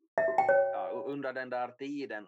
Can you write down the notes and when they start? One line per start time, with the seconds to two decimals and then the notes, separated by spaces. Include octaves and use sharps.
0.18 E5
0.28 F#4
0.38 G5
0.49 C#5